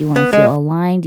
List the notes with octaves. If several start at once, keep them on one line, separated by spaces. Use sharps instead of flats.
B3
G#3